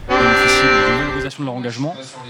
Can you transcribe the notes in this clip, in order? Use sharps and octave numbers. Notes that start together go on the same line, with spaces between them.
C4 D4 G4